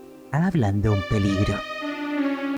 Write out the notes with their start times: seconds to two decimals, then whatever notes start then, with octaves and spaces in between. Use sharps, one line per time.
0.84 D5
1.24 D#5
1.80 D4
2.15 C#4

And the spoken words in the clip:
hablan de un peligro